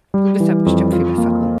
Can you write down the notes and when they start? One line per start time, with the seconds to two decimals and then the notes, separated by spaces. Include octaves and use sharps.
0.14 G3
0.40 E3
0.66 F2
0.93 F4
1.18 A#3